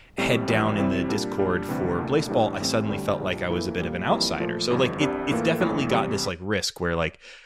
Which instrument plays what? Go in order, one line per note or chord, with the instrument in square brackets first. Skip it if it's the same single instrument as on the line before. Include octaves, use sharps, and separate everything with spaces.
[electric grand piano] A1 A2 G3 C4
A#1 A2 E3 G3
C3 G3 C4 E4
A#2 G3 D4
A#2 G3 D4
D2 C3 E3 G3
C2 A#2 A3 D4
A1 A2 E3 G3 D4
A1 A2 G3 C4
D2 D3 G3 D4
A#1 A#2 G3 D4
E2 E3 A#3 E4 A4
A#2 G3 A#3
F2 E3 G3 A#3 E4
A#2 F3 A3
G1 F2 E3 G3
C2 C3 G3 D4
A2 E3 A#3 F4 A4
G1 F2 E3 A3 E4
E2 C3 G3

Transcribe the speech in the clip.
head down in the Discord for Blaseball, I suddenly felt like I was a bit of an outsider. So like it it's definitely got this like risk where like